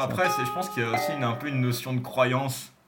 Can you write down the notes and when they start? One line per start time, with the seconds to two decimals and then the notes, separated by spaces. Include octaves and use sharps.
0.24 G#4
0.94 D4 G4 D#5 F#5